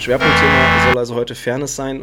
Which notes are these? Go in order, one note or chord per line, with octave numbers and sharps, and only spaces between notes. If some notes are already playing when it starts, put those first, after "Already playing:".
F2 E3 A3 A#4